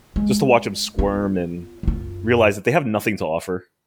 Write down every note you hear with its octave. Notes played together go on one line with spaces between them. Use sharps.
G#3
B3 F4
F#2 F4